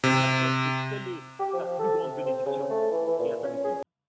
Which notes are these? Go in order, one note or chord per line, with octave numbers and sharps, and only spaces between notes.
C3
G4
F3
A4
C3
C4
C#3
A3
E3
E3
A#2
C#4
G#4